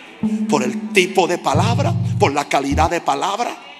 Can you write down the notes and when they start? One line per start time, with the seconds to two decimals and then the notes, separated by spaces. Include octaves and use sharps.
0.23 G#3 A3
1.54 G#2 B2 F3
2.71 D#1 E2